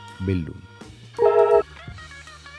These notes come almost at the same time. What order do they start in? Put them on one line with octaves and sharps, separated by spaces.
A#4 G#4 E5